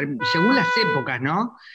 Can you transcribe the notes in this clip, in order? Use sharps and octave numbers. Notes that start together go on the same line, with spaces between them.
B4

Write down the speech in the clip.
según las épocas, ¿no?